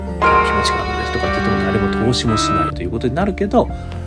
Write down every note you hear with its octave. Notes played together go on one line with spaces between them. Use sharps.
G#3 F#4 A#4 C6 F6 D7
G3 D5
D#4 E4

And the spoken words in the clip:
気持ちがあるんですとかって言っても誰も投資もしないということになるけど